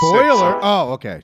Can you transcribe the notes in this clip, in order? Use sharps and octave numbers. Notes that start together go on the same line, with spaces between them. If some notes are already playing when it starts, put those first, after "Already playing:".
Already playing: B5
G#3 B3 E4 G4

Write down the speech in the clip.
so Spoiler. oh, okay.